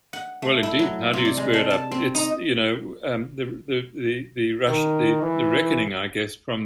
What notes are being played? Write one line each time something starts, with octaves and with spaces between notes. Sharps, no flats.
F#5
A3
E4
F#3
C3
D5
G#3
A5
A5
C4
D#4
D#3
E3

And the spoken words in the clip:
Well, indeed, how do you square it up? It's you know um, the, the the the rush the the reckoning, I guess, from